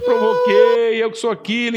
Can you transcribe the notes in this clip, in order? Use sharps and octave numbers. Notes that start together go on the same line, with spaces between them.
B4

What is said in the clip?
provoquei, eu que sou aquilo.